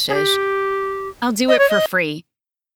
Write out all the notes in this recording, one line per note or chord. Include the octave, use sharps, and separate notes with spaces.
G#4
G4
D#5
C#5
D#5